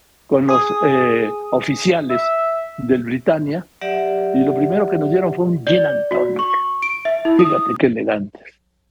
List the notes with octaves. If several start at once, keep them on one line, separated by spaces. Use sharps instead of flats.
G#4 D#6
E5
F#3 G4 D5 E5 F#5
D5
F#4
C#6
D7
E5
E4
D#6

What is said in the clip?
con los eh, oficiales del Britannia, y lo primero que nos dieron fue un gin and tonic. Fíjate qué elegantes.